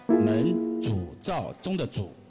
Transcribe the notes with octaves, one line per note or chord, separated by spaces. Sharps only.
A#3 E4 F4 G#4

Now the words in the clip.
门、主、灶中的主